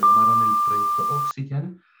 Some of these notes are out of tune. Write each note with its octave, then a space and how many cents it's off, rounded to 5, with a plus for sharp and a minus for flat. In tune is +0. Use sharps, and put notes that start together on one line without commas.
D6 +20